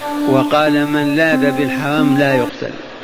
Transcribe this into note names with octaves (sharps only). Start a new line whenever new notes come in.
D4
D4
C4
C4
D4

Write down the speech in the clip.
وقال من لاذ بالحرام لا يقتل.